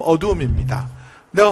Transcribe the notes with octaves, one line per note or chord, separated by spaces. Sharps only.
F#2
F2
B2
E2
C3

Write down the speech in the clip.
어두움입니다. 내가